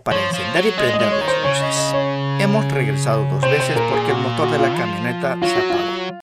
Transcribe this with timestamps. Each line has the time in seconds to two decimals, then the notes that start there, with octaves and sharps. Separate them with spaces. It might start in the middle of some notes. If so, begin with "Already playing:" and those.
0.11 F3 C#5
0.33 F3
0.56 F#3
0.77 G#3 D#5
0.93 D#5
1.00 G#3
1.11 C#5
1.21 D#3
1.28 C5
1.44 C#3 C#5
1.61 D#5
1.77 D#5
1.93 C#5
3.43 C3 C5
3.60 C5
3.76 A#2 A#4
3.92 G#4
4.09 F#4
4.42 F#4
4.59 F4
4.76 F3
5.42 F#3 F4
5.56 F#4
5.70 F4